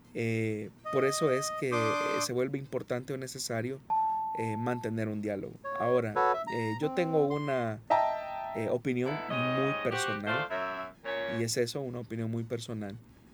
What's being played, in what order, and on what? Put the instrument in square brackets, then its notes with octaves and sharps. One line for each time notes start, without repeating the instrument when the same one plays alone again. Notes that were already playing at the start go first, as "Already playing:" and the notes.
[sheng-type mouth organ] D#5
D4 C6 D6 D#6 G6
[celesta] A5
[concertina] C#5
F#4 A4 B4 C#5
E5
A#5
C4
C6
[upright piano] D#5 E5 G5 A5 A#5
[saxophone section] D3 B3 D#4 E4
G#2 G3 C#5 D#5
F#4 G4 C5
E2 A3 F4 C5 D5 F5
F#2 E5
A#2 C#4 C#5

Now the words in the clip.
por eso es que se vuelve importante o necesario eh, mantener un diálogo. Ahora, eh, yo tengo una eh, opinión muy personal, y es eso, una opinión muy personal,